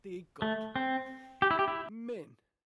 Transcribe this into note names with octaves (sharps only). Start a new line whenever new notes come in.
A3
C4
G4
E4
G4
E4